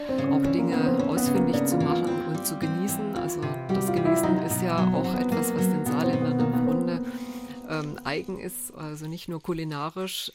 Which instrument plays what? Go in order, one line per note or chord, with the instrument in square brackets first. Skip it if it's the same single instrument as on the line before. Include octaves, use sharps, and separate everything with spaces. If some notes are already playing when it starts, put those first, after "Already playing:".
Already playing: [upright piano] D4
C4
[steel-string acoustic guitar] C#3
[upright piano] C#4
[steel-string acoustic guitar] E3 [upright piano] C#4
[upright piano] A#3
[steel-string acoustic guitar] C#3 [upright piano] B3
[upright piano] C4
[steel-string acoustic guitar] E3 [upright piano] C#4
[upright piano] B3
[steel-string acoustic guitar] C#3
[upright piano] A#3
[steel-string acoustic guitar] C#3 [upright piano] D4
[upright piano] F4
[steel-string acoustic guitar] E3
[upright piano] F4
[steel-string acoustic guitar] C4
G3
C4
E3
[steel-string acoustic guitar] E3 [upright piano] F4
[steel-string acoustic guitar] C3
[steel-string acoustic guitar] G3 [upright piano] F#4
[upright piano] F4
[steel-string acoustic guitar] C3
[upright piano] E4
[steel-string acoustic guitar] F#3 [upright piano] D#4
[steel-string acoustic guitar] B2
F#3
[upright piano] C4
[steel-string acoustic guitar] F#3
[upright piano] B3
[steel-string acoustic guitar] A#3 [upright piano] B3
[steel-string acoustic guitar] F#3
[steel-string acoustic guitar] B2 [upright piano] B3
[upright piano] C4
[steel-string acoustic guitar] B2
[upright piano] B3
[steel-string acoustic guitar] D#3 [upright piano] A#3
[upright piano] B3
C4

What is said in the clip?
auch Dinge ausfindig zu machen und zu genießen. Also das Genießen ist ja auch etwas, was den Saarländern im Grunde ähm, eigen ist, also nicht nur kulinarisch.